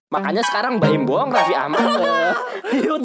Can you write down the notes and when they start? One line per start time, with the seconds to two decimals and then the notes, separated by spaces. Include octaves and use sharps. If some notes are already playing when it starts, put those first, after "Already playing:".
0.16 G3
0.43 G#5 B5 C#6 G6
0.82 D3 D#3 G#3 A#4 C5
1.34 C#5 D#5 G5 G#5 A#5 C#6
1.76 A#3 A#4 D5